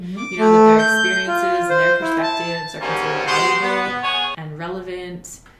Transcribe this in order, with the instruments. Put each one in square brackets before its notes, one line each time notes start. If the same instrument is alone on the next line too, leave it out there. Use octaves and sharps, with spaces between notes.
[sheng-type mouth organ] D6
A3
G6
F4
C5
E4
A5
[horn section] G#2 B2 G3 A#3 C4 C#4
G#3 B3 F#4 G4 C5
B3
G#4 C#5 F#5